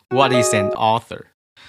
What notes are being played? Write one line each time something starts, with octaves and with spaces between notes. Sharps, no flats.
F#4
G#4
D#5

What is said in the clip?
（What is an author）。